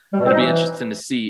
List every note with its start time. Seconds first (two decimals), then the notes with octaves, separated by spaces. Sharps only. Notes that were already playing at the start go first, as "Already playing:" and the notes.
0.13 G3
0.20 B2
0.26 C4
0.32 D#4
0.39 E3